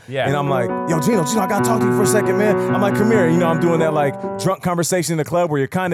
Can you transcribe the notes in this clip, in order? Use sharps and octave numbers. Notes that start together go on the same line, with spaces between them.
F#3
F#3
B3
B3
B3
B3
B2
B2
B2
F#3
F#3
B2
B2
B2
F#3
F#3
G3
G3
G3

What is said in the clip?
Yeah. And I'm like, yo, Geno, Geno, I gotta talk to you for a second, man. I'm like, come here. And, you know, I'm doing that like drunk conversation in the club where you're kind